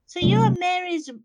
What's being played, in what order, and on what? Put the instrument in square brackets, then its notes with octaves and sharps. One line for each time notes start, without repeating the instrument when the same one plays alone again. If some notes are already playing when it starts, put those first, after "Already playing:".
[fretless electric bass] C3 F#3 A3 D4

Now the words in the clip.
So you're a married